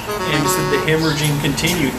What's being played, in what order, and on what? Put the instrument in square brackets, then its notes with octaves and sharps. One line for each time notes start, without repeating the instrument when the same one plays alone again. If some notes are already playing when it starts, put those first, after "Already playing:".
[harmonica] G#3
F#3
D#3
F#3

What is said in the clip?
And he said the hemorrhaging continued.